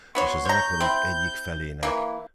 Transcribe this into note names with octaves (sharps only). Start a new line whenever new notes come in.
B3 F#4 C#5 C6
C#5 A#5 G6
C4 E4
E3 A#3